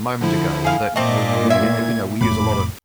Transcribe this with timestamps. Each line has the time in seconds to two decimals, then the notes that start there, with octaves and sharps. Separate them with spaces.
0.21 D3 F3 E4
0.64 G#4 F5
0.96 A#2 A3 C4 D#5 D6
1.50 E5 G#6
2.21 F1 A2 B5 D6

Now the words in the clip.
moment ago that we, you know, we use a lot of